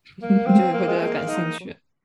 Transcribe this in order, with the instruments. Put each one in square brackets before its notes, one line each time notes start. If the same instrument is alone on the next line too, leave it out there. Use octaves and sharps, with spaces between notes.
[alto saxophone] A#3
C4
A#3
G#3
A#3
D#4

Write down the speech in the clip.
你就也会对它感兴趣。